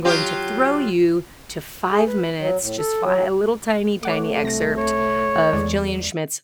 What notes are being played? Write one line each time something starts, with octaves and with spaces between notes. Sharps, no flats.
F#3 F4 G4
G#4
B4
F#3
A2
A4
F#3
A3 C#5 F#5 D6
C2 C3 A#6
C#5
E2 G#3 D5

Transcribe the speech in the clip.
going to throw you to five minutes, just a little tiny, tiny excerpt of Jillian Schmitz's